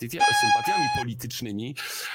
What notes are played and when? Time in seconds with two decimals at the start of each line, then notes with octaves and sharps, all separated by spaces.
0.20 G#5
0.65 G#5